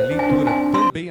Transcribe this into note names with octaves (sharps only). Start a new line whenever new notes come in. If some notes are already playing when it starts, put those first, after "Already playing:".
Already playing: C5
D4
G#5
C4
D4 G#5
C6